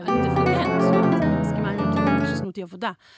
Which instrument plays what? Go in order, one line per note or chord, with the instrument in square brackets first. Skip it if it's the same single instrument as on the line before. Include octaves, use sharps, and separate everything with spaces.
[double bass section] F2 C#3 F#3 B3 [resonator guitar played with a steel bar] G4
[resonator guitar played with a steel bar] G4
F#4
F4
[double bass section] C3 F3 A3 C#4 [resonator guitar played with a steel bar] F#4
[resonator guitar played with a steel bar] G4
G4
G4
E4
[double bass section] E2 C#3 E3 G#3 [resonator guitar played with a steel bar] D#4
[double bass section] F#2 C#3 E3 A3 [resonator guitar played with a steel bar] D4
[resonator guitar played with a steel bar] D4
C#4
C#4